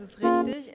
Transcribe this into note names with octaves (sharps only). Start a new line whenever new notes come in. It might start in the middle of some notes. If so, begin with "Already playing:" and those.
A#3 C#4 F4 G#4